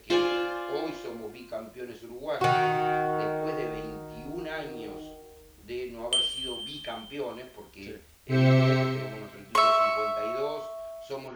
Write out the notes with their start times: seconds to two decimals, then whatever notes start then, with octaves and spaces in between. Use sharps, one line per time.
0.10 F4 C5 D5 G#5
2.41 D#3 F#4
6.13 G7
8.28 C3 G4 C5 E5 C#7
9.55 E5 C#6